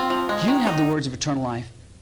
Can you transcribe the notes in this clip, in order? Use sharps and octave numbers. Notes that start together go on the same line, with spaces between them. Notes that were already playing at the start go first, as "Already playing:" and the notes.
Already playing: C4 F4
F3
G#3
D#3
D#4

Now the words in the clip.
You have the words of eternal life,